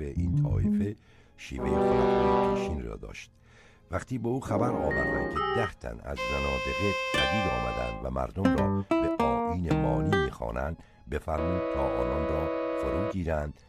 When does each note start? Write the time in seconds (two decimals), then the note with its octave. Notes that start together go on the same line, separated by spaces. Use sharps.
0.17 F2
0.33 D3
0.50 F#1
0.64 G#3
1.59 B2 G3
4.47 G#1 D#3 F#3 C#4 D4
4.91 F3 C#4 G4 A#6
5.36 G4 G#4 D#6 E6
6.17 C5
7.14 D5 G5
8.45 C4
8.58 G2
8.91 E4
9.20 A#3
9.71 D#3
10.13 G4
11.38 E4 B4 C#5 D#5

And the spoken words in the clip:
این طایفه شیوه خلفای پیشین را داشت. وقتی به او خبر آوردند که ده تن از زنادقه پدید آمدند و مردم را به آین مانی می‌خوانند بفرمود تا آنان را فرو گیرند